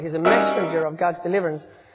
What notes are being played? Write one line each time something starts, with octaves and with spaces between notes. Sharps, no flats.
G3 C#4 D#4 F#4 A#4 E5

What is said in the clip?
He's a messenger of God's deliverance.